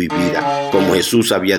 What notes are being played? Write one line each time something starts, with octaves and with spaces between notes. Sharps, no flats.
D3
D3
C#3
D3